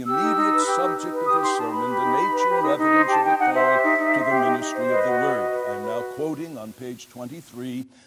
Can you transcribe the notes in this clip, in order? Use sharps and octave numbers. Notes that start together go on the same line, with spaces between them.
G4 E6
D#4
D#4
B4
G4
D#4
D#4
B4
G4 D#6
D#4 C6
D#4 A5
B4 B5
G4
D#4
D#4
B4
G4
D#4
D#4
C5
G4 A5
D#4 G5
D#4 F#5
C5 E5
G4
D#4
D#4
C5
G4
D#4
D#4
C5
B4 D#5
F#4
B4
F#4
B4
F#4
B4
F#4